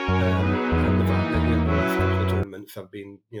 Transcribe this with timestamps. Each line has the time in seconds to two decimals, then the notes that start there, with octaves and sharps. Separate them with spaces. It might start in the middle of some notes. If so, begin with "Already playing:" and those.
Already playing: C#4 F#4 A#4 C#5
0.08 F#2
0.39 F#3 B3 D#4 G#4 B4
0.72 E2
0.87 F#2
1.03 E3 A#3 D#4
1.35 E2
1.66 F#3 C#4 E4 B4
1.99 F#2